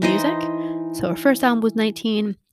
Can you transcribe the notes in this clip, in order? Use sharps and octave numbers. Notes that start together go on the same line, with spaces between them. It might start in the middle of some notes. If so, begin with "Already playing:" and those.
E3 D#4 C5 D#5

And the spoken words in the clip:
music. So her first album was 19,